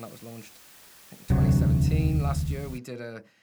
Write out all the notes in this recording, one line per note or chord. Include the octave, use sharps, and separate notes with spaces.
E1 D2 C3 F#3